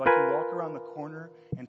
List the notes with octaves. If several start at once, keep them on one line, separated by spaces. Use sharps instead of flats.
F4 A#4 B4 G#5